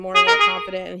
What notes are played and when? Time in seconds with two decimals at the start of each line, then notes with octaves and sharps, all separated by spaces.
0.15 G#4
0.27 A#4
0.40 G#4